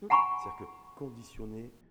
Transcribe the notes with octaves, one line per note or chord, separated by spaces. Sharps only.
F#5 G#5 A#5 B5 C#6